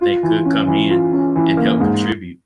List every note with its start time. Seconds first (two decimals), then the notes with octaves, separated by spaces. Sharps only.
0.01 F4
0.23 E3
0.45 C#4
0.67 E3
0.90 F4
1.13 C#4
1.35 E3
1.57 A#3
1.80 G#2